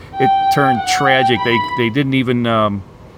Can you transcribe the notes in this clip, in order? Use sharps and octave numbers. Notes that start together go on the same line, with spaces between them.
G5
F#5
G5
B5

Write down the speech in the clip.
it turned tragic. They they didn't even um,